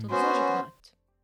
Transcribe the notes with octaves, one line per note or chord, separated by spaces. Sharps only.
B3 C#4 F#4 C5